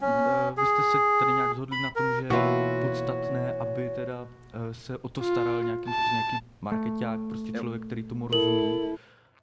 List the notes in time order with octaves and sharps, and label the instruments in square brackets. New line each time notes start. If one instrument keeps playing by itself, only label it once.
[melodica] C#4
G#4
B5
A#4
[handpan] B2 A#3 E5 [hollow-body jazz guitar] E3 F4 [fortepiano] F#4 B4 [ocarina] C#5
[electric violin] F4
A5
[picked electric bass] A3
[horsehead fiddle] E4 A4 [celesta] A#4 F#7